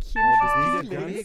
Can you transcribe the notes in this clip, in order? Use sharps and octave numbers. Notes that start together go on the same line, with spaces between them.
A5
D5